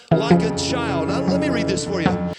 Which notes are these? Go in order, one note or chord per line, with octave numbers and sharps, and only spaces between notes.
C#3 E3
F2 F3
F2
E3
C#3
F2
F2 F#3
E3
D3
F2
F2 F#3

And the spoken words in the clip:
like a child, let me read this for you.